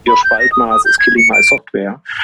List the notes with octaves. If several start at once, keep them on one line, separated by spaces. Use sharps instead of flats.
B5
G6
A#6
D#6
D#6
G6
G#6
C#7
D7